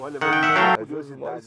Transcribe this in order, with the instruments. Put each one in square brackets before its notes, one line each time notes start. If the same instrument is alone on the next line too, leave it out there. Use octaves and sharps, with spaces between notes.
[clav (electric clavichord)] D#3 F#5
G5
E5 F#5
F#3 A3 F5 G5